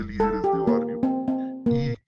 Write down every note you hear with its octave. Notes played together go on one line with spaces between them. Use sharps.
A4
G4
A#3
C4
C4
A#3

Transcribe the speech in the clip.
líderes de barrio y